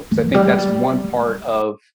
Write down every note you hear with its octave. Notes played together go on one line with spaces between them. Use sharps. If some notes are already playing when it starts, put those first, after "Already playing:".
D#3
F3
G3
G#3
G3
G#3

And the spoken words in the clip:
Because i think that's one part of